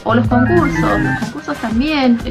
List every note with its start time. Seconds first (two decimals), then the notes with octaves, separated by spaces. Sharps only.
0.10 A2
0.31 A2 E5 F#5
0.46 G#5 A#5
0.53 E3
0.65 C6
0.75 D#3 A5 B5
0.90 G#5 A#5
0.97 C3
1.04 G5 A5